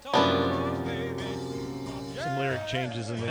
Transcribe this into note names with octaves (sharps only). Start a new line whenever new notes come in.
F#2 C3 F3 A#3 B3 D4 E4